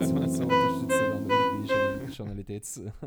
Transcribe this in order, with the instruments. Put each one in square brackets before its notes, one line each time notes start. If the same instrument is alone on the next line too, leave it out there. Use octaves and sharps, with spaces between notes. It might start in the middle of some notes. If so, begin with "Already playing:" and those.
Already playing: [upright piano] F#2 E3 A3 C4
[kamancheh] B4
C5
B4
C5